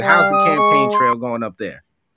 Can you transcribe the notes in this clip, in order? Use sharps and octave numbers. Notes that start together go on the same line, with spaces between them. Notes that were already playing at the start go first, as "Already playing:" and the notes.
Already playing: G3
F5
D#6
G#3 C#6
C6